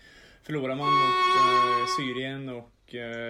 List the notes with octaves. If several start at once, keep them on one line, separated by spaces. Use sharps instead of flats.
F#4 C#6